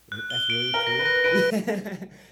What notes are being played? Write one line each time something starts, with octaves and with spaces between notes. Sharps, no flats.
F#6
G7
D7
G7
A#4
A#6
B4
A#6
B4 D7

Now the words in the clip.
That's really true. Yeah.